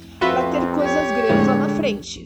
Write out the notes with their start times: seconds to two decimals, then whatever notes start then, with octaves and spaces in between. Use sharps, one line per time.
0.21 F2 C4 F4 F#4 B4 E5
0.80 G4 C#5
1.29 F2 A2 D3 G#3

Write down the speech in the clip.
para ter coisas grandes lá na frente.